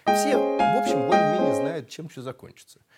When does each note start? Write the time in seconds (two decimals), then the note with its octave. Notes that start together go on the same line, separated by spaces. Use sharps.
0.07 G#3 D#5 G5
0.33 C#4 G#4 C5
0.59 G#3 F5 G#5
0.86 C#4 G#4 C5
1.12 G#3 D#5 G5
1.38 C#4 G#4 C5